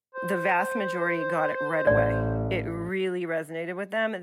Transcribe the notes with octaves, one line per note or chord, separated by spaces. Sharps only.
C5
A1 D5